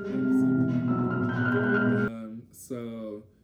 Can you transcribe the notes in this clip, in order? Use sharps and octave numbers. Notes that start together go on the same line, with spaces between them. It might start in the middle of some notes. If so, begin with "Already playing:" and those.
Already playing: G3 G#3 F6
C3
C3
E3
B2
B2
F#3 E6
E6
F#3
F6
B2
G6
B2 F#6
F6
G#3 G6
F#6
G#3
F6
B2